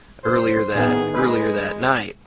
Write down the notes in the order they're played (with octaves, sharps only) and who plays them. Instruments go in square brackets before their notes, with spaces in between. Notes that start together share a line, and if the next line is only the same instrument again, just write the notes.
[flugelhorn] C5
[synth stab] A2 D#3 B3 [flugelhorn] G#4
[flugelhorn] G#3 [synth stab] B4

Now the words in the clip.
earlier that earlier that night.